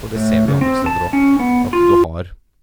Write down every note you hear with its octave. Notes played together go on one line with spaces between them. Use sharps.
A2
C#3
C4
A5
C#4
B3
F4